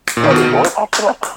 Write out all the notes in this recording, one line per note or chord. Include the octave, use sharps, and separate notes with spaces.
A#2
D#3
B2